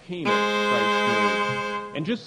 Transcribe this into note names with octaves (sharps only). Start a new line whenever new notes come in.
G#3 C5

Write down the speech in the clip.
payment Christ made. And just